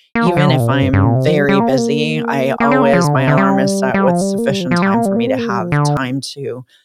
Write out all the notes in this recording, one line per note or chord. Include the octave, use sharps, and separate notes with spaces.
A#3
F3
D3
C3
A#2
C3
G2
G2
A#2
C3
F3
G3
G3
A#3
C4
A#3
A#3
C4
A#3
F3
D3
C3
D3
G3
G3
F3
G3
A#3
G3
F3
F3
G3
A#3
G3
A#3
C4
A#3
G3
F3
D3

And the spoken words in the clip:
even if I'm very busy, I always, my alarm is set with sufficient time for me to have time to